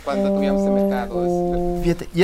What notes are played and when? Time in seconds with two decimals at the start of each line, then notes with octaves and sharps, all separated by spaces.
0.13 G3
1.14 F3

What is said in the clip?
cuando tuviéramos este mercado? Fíjate, y